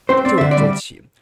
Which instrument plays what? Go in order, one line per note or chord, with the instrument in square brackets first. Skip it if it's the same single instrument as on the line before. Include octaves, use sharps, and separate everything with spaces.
[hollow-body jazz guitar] C4 C5
C4 D5
D3 E5
D5
G3